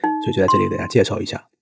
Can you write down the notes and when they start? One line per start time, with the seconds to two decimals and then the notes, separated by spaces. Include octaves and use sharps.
0.04 D#4
0.48 C6